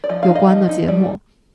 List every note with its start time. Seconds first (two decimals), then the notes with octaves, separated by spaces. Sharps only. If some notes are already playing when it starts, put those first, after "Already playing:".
0.04 D5
0.09 F3 D#5
0.23 F5
0.29 D#4
0.35 D#5
0.49 F3
0.69 D#4
0.88 G3 D5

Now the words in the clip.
有关的节目。